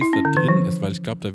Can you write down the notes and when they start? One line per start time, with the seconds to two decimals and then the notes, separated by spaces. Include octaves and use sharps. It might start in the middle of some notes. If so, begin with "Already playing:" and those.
0.01 E4
0.13 C#4
0.25 D3
0.37 E3
0.48 F3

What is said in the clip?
es da drin ist, weil ich glaube, da